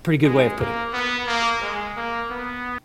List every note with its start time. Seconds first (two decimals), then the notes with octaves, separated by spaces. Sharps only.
0.24 G#3
0.59 A#3
0.93 B3
1.27 A#3
1.61 G#3
1.97 A#3
2.30 B3